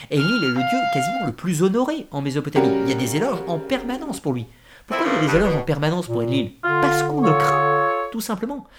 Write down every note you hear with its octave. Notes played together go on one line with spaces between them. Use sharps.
F6
F5
C#3 G3 C#4 F#4 G4 A#4
F2 C4 E4
G#2 C#3 E3 F3 A#3
G2
B2
A#2
D3 F4
F4 A4 C#5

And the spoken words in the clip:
Enlil est le dieu quasiment le plus honoré en Mésopotamie. Il y a des éloges en permanence pour lui. Pourquoi il y a des éloges en permanence pour Enlil? Parce qu'on le craint tout simplement.